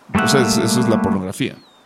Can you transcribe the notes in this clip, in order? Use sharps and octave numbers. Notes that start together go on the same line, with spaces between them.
G3 A3 A#3 E5 F#5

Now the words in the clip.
O sea, es- eso es la pornografía.